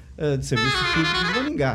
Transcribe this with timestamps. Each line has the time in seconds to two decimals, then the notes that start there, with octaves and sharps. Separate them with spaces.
0.56 A4
0.65 G#4
0.75 F#4
0.85 F4
0.94 D4
1.04 F4
1.14 F#4
1.23 G#4
1.29 B4
1.33 A4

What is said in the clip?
eh, de Serviços Públicos de Maningá.